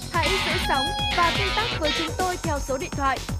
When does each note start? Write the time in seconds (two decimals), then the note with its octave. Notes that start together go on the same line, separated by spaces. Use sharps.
0.23 D4 G#4
0.47 G2
0.65 G#5
1.11 F#2 A#3
1.34 B2
1.86 A#4 E5